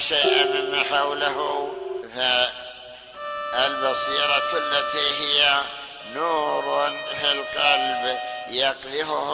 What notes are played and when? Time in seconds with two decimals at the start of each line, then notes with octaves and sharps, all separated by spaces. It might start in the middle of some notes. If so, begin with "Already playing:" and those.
0.22 F#4 G4 E5 F5
3.17 D5 E6
6.04 D#5
7.65 F#5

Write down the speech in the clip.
شيئا مما حوله. فالبصيرة التي هي نور في القلب يقذفه